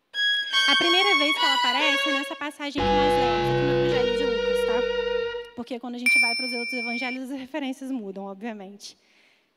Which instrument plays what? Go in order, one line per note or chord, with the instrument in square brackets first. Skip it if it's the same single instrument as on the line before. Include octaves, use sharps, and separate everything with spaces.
[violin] G#6
C#6 G6
C#6
B5 F#6
C#5
[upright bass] G1 G2 [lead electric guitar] F4 G#5 [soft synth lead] B4
[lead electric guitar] A#4
[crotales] D7